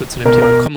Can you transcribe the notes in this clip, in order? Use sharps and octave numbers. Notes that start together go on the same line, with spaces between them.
B2 A#4
A#4